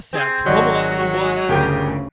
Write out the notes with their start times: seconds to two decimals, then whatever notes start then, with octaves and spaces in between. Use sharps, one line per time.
0.13 C4 G#4
0.46 G#1 F#3 F#4 D5 D#5
1.49 G1 D2 C#3 G4 G#4 A#4 G5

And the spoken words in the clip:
certo. Vamos lá, vambora.